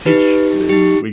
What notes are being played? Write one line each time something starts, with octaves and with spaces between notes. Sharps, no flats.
D#4 G4 B4
D#4 G4